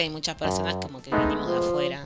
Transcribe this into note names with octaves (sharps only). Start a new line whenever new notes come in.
F#2
G#3 A3 B3 D#4
F3